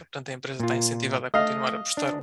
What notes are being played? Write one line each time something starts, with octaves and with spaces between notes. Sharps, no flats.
A#2 F4
A3 D#5 F5
D4